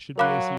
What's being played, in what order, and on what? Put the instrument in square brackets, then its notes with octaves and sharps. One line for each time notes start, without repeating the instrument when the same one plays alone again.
[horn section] F#3 [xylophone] A#4 F5 B5 D6 F#6